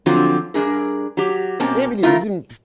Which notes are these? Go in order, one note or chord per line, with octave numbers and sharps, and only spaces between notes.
D3 F3 F#3 C4 F4
G2 E3 D4 G#4 A#4
F#3 G4
B2 A#3 C4 C#4 A5
C#3 A3 E4 F4 A#4